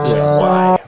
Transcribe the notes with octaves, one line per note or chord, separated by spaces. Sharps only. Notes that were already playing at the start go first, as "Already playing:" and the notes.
Already playing: D3
F#3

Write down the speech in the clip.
Yeah. Like, why?